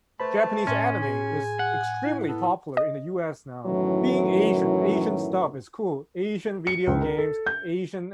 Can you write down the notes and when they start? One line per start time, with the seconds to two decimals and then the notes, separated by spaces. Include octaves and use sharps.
0.20 A3 B4 C5 A5 B5
0.67 A2 C#4 E5 C6 F6
1.02 G#4 G#5
1.59 F#5
2.05 E4
2.28 B3 A4
2.77 D#5
3.66 F#2 A2 D#3 E3 F#3
6.67 C#7
6.87 C#2
7.02 A#4
7.18 A4
7.46 G6